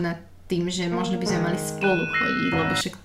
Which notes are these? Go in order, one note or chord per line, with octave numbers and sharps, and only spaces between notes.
A#3
D#3 G#3
F#6 D#7 E7
E6 A#6 C7
G#1